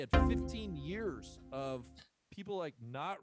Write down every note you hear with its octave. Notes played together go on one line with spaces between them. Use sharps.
G#1 D2 C4 F4